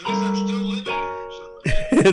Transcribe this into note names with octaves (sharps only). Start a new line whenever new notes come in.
G3 A4 A#4 A#5 B5
F#4 A#4 C#5 D5 G#5 A#5
D#5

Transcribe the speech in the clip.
At least I'm still living. So.